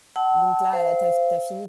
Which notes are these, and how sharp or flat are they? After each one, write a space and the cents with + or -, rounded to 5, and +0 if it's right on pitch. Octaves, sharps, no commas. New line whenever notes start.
F#5 +30 A5 +0 E6 -30
C5 -10 F5 -25